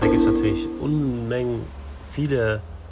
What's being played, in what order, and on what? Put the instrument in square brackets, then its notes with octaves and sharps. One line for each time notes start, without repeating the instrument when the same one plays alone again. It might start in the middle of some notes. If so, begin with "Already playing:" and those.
[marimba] B3 D4 E4 A4 A#4 C5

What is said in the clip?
da gibt es natürlich Unmengen viele